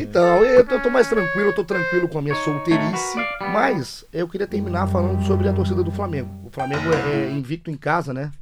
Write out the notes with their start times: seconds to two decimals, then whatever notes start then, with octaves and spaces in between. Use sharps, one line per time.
0.23 A4
0.68 C#4
1.15 C#5
1.72 C5
2.31 D#4 C#5
2.71 D2 A2 A3 D#4 C#5
2.93 F#4 A#4 B4
3.17 D5 F5
3.41 G3 B3
4.49 F#2 G3
6.60 G5
6.74 F#1
6.93 C2
7.13 A2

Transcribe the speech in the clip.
Então, eu tô, tô mais tranquilo, eu tô tranquilo com a minha solteirice, mas eu queria terminar falando sobre a torcida do Flamengo. O Flamengo é, é invicto em casa, né?